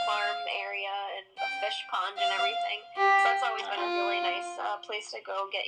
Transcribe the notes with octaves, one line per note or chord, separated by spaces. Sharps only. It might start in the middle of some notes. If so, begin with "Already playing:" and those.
Already playing: F5
G5
F5
G4
F4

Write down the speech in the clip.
farm area and a fish pond and everything. So that's always been Uh. a really nice uh, place to go get